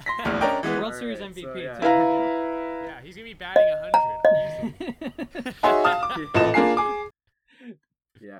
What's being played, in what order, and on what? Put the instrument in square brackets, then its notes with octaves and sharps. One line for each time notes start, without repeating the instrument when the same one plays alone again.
[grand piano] C6 A#6 B6
D1 A#1 E2 A2 F6
C#4 D4 A#4 D5 D#5 G5
E3 G#3 B3
[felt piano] E4 B4 F5 A#5
[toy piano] D#5
A#5
D#5
[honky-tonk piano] D#4 F#4 G#4 C#5 E5 C6
F5 A5 D#6 F6
D6
A1 A#2 A4 D#5 E7
A#3 D4 F4 G#4 C7
G#4 D6